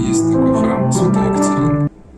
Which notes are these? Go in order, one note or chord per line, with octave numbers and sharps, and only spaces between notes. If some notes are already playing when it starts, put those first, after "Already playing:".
Already playing: A2
E3
C4
A3
C3
G3
A4
D4
D3